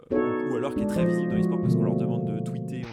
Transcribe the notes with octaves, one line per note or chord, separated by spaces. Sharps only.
B3 D4 D#4 F#4 A4 C#5
G#3 D4
F3 C5 D#5
F3 G#3 F#4
B2 D3 F3 G3 A3 A#3